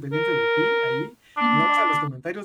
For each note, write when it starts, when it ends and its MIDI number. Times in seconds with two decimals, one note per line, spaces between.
0.13 1.06 70
1.37 2.04 62